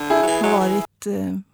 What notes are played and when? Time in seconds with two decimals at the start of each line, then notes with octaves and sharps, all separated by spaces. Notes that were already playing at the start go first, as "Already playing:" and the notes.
Already playing: D3
0.10 E4 G#4
0.23 F#3
0.27 E3
0.43 F#3
0.60 E3